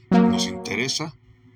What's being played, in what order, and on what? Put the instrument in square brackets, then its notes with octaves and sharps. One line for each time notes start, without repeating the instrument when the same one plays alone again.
[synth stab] F#3 A#3